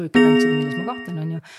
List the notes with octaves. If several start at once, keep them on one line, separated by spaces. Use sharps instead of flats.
B3 G#4 A#6 F7